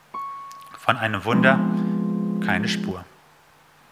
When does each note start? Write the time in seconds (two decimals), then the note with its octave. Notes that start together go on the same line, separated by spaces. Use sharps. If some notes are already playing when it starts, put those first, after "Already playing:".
0.14 C#6
1.30 F3 G#3 B3 C4 D4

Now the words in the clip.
Von einem Wunder keine Spur.